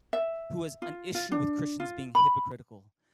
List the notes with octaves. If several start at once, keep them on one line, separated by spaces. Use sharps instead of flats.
E5
F4
F4
D4
F4
B5